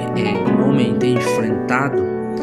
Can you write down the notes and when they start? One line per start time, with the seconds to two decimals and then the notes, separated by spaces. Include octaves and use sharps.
0.16 F#4
0.26 G#4
0.35 A#4
0.45 C#3 G#3 B3 B4
1.16 C#5
1.26 B4